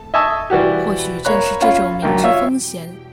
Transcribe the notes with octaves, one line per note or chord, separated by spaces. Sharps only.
D#5 E5 G#5 A5 C#6 E6
E3 G3 F#4 G4
A#3 C#5 B5 F#6
C#4 F4 B5
B1 D3 A#3 G5
F4 C#5 E5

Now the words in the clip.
或许正是这种明知风险。